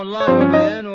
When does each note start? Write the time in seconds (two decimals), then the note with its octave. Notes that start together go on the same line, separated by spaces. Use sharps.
0.20 C#5
0.27 G2 F3 C4 C5
0.41 C#4 C#5
0.54 D#4 D#5